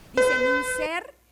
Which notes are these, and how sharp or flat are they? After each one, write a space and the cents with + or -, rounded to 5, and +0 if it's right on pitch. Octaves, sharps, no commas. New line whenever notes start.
B4 +45